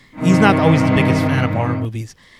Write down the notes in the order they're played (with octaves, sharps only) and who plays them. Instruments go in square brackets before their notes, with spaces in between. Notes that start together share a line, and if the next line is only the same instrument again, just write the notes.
[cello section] G2 C3 D#3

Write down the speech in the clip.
He's not always the biggest fan of horror movies.